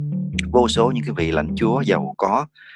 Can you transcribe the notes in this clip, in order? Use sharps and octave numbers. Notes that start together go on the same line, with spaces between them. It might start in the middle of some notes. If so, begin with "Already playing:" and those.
Already playing: D3
F#3
D#2 F#3
A3
D3 G3
D#2 D#3
A3
G3
D3 F#3
A#3
A3
G3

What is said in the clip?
Vô số những cái vị lãnh chúa giàu có